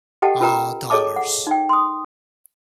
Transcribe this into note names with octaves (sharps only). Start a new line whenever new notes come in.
G4 A4 D#5 F#5 G5 A5
C#4 F4 A#4 B4 G5 A#5
G#4 A4 C#5 D#5 A5 D6
F#5
D#4 G5
C6 D#6